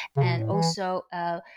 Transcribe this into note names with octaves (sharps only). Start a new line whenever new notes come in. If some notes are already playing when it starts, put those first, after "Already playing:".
C#3
B2
A2
E3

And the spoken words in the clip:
And also, uh,